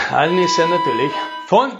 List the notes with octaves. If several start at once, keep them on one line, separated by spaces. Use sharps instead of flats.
E4 B5
D#4 B5